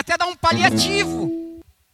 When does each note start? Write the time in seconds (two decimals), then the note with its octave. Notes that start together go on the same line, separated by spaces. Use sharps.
0.51 A#2
0.58 G#2
0.64 C3
0.71 A2
0.78 E2